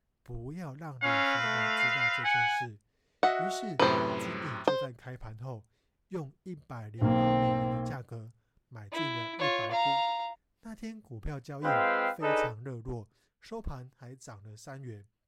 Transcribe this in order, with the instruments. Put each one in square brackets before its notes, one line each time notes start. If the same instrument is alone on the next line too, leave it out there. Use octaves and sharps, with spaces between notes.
[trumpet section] C4 B4 F5 [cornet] C#4
[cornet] A3
[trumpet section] F#5 [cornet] G#5
[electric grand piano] F#4 D#5 E5 [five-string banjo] F#5
[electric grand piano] F#2 A2 C3 [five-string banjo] B4 C5
[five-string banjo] C5
[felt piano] B1 A#3 [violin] C4
[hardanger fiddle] E4
F4 C#5
F5 A#5
[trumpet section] G#3 C4 F4 B4 F5 G5
D4 D#4 G#4 A4 B4 D#5